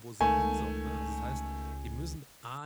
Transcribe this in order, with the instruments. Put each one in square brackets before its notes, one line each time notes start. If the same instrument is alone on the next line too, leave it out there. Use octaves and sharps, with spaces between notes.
[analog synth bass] C#2 [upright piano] D#3 A3 [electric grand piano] G#5